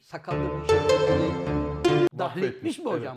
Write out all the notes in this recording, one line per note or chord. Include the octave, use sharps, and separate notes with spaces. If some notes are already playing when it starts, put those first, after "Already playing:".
D2 D3
F2 D3 A4
C5
F2 D3
D2 D3
D3 F4